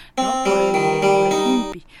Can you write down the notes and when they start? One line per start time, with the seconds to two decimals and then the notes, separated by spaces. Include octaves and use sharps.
0.18 C4
0.46 G3
0.74 D#3
1.03 G3
1.31 D#4